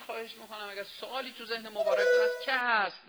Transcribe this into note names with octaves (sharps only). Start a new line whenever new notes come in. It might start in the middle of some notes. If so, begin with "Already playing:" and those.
E5
D#5
C5
B4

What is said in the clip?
خواهش می‌کنم اگر سوالی تو ذهن مبارکتون هست که هست؟